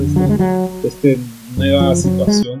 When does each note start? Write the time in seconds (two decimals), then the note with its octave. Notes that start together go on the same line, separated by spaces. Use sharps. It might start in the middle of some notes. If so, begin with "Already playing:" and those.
Already playing: F2 D3
0.16 F#3
0.29 G#3
0.39 F#3
1.57 F#2 C#3
1.80 F3
2.04 F#3
2.27 G#3